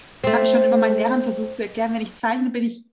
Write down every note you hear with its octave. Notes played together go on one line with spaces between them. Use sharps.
A3 C4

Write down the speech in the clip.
das habe ich schon immer meinen Lehrern versucht zu erklären, wenn ich zeichne, bin ich